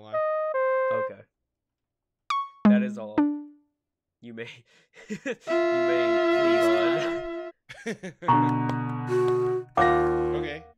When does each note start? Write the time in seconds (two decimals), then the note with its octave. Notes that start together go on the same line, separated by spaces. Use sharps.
0.14 D#5
0.54 C5
2.30 C#6
2.65 G#3
3.18 D4
5.47 F4 E5
8.28 B2 D3 A#5 C#6
9.09 F#4
9.77 D#2 F4 F5 F#5 D6 A#6